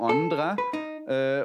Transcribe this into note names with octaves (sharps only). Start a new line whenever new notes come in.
A4
B4
D#4